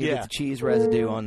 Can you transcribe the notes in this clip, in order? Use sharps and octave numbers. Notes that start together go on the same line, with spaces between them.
A#3 A4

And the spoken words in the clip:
you Yeah. get the cheese residue on